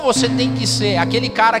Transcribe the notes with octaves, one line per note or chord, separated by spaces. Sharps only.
A#2 C#3 C4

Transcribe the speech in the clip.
você tem que ser aquele cara